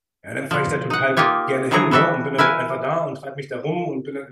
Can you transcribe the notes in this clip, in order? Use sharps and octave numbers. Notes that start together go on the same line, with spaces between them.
B2 F3
D#4 F#5
A#3 D#4 F4 G4 C#5
D3 E3 F#3 G#4 A#5
E3 G3 F#4 A4 E5
E4 A#4 B4 G#5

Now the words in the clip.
ja, dann fahre ich da total gerne hin ne? und bin dann halt einfach da und treibe mich da rum und bin dann in